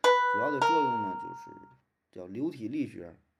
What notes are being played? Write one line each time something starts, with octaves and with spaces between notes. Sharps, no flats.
B4
A#4